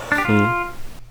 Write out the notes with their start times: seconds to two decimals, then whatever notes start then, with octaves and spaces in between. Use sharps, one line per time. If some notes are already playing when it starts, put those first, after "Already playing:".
0.12 D4
0.18 G4
0.25 F4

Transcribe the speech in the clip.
Mhm.